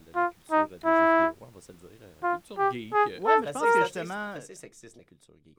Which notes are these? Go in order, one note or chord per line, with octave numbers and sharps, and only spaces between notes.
F4
D#4
E4
F4
G4
G#4
A4
A#4